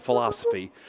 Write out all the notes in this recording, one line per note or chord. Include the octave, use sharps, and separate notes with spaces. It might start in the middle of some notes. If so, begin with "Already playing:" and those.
G#4
G#4
A#4